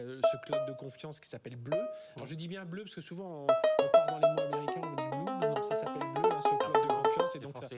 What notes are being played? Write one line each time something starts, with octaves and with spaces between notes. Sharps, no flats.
E5
D#5
D#5
E5
D#5
C#5
E5
F#5
E5
C#5
A4
F#4
E4
D#4
C#4
C4
A3
G#3
A3
C4
E4
G#4
A4
G#4
G#4
C5
A4
G#4
A4
C5